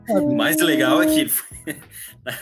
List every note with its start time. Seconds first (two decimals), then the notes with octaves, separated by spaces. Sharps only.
0.13 D4
0.50 D#4
0.87 D#4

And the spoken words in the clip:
O mais legal é que ele foi.